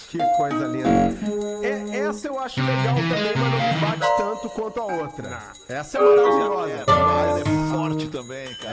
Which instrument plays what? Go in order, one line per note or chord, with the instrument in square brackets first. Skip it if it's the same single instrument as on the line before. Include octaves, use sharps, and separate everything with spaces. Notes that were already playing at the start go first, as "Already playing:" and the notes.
[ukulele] F5
D#4
[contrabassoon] F#1 [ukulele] E4 F#4 F5
[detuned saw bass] G#3
[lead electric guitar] C3
E3
G#4 D#5
C3
C3 F5
D#3 E3
[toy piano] A#4 C5 D5 F5 A#5 C6
D4 G#5
G#4 A4 D5 G5
D4 E4 G4 F5 B5 C#6
[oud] F2 D4 D5
D#3